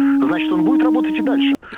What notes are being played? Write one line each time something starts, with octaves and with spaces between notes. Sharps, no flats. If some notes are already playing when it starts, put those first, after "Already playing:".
Already playing: C#4
D#4
C#4